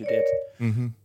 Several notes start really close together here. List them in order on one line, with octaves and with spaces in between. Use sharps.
D5 C#5 A#4